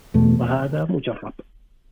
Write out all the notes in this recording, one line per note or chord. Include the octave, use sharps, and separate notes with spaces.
E2 B2 A3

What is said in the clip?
وهذا مجرب.